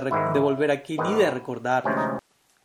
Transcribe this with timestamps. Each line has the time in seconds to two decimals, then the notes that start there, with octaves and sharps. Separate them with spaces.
0.11 G#1 G#2 D#3 G#3 B3 E4
0.98 G#1 G#2 D#3 G#3 B3
1.84 D2 C3 E3 G#3 C#4
1.97 D#4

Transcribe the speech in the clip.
de, volver aquí ni de recordarnos.